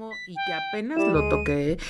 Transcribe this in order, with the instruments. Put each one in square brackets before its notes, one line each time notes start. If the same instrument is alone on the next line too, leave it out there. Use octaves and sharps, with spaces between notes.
[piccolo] B6
G5
[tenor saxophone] G3 [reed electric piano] E4 [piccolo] E7
[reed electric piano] D2 [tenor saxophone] G#3 [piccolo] D#7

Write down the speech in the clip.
Y que apenas lo toqué.